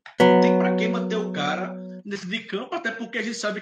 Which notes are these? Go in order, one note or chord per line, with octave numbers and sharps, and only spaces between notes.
F#3 B3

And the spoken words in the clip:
não tem para que manter o cara dentro de campo, até porque a gente sabe